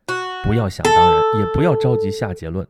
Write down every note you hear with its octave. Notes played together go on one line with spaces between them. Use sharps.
F#4
A4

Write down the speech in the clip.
不要想当然，也不要着急下结论。